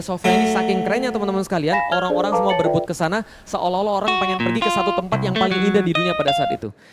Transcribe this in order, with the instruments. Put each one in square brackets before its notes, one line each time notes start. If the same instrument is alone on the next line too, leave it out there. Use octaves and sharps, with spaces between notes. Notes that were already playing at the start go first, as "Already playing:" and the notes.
[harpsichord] F#3 A3
[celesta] F5 G#5 B5 A#6 B6 E7
C#5 F6 G#6 F7 G7
D4 G#4 A4 C5 D5
A4 B4 F5 A5 A#5 D6
C#5 A5 A6 C#7 F#7
F4 A4 B4 D5 E5 G5
[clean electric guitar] F#4
A#2
F4
C2
A3
F#3
D#5
F5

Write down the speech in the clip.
Sofia ini saking kerennya teman-teman sekalian, orang-orang semua berebut ke sana seolah-olah orang pengen pergi ke satu tempat yang paling indah di dunia pada saat itu.